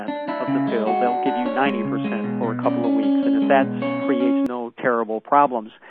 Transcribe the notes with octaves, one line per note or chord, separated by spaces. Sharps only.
D4
D4 E4
C#3
G#3
G#3 F#4
D4
D4
D4 C#5
G#3
C#3
G#3
B2
B2
C#4 D5
C#4
C#4
C#4
G#3
B2
C#4 C#5
C#4
C#4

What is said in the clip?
of the pill, they'll give you 90% for a couple of weeks. And if that creates no terrible problems,